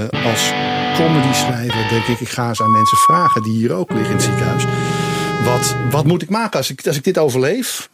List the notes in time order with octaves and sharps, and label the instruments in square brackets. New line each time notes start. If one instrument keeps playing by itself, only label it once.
[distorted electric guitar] D3 B3
A#4 A5
[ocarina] C#6
[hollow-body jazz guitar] D2 F#3 G3 [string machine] B2 D#3 E3 [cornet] G#4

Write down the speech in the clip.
als comedy schrijver denk ik, ik ga eens aan mensen vragen die hier ook liggen in het ziekenhuis. Wat, wat moet ik maken als ik, als ik dit overleef?